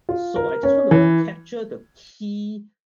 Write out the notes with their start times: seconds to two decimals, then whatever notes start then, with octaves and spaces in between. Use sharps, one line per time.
0.09 F4
0.36 A#4
0.63 C#4
0.91 E3